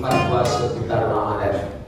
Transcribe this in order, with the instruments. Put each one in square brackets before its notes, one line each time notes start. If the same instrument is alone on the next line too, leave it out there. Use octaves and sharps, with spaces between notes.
[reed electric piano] F#2 D3 G#3 D4 [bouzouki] F4
[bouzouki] G#4